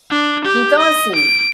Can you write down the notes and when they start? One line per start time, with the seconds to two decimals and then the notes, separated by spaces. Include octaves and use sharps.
0.10 D4
0.44 G4
0.79 D#5
1.15 D7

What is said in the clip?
Então, assim,